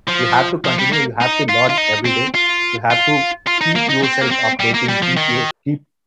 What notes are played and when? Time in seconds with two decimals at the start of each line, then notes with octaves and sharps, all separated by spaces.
0.08 F3
0.65 F3
0.79 G3
0.92 A#3
1.21 D#4
1.49 F4
1.69 F4
1.77 D#4
2.05 C4
2.34 F4
2.90 F4
3.47 F4
3.61 D#4
3.76 A#3
3.90 D#4
4.04 C4
4.21 A#3
4.31 C4
4.60 G3
4.74 A#3
4.89 G3
5.03 F3
5.17 D#3